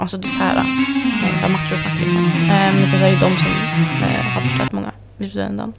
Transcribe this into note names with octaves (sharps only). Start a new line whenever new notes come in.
C4
C4
C#4
C4
A#3
G#3
F#3
D#3
F3
D#3
E3
D#3
D3
C#3
C#3
D3
E3
D#3
E3
D#3
C3
B2
C3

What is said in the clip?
Alltså det är så här, eh, så här machosnack liksom. Eh, men sen så är det de som eh, har förstört många i slutändan.